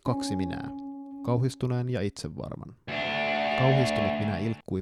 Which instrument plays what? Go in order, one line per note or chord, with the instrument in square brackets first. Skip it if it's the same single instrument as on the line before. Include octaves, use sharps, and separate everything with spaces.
[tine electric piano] C#4
[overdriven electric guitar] D2 D4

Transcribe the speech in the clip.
kaksi minää, kauhistuneen ja itsevarman. Kauhistunut minä ilkkui